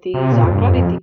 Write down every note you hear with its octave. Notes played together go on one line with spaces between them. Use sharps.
C3
A#2
F2
G2
F2